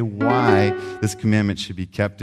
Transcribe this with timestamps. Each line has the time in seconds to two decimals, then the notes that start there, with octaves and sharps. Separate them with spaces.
0.21 C#4
0.30 G4
0.39 D4
0.48 F#4